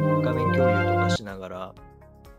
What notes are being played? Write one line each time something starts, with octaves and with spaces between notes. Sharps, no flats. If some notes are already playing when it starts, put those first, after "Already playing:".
Already playing: G2 D#3 C5
G2 F3 C5
F5